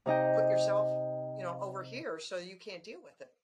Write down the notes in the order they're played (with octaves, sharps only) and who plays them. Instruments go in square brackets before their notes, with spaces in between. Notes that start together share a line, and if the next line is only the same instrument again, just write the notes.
[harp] C3 D#4 D#5 G5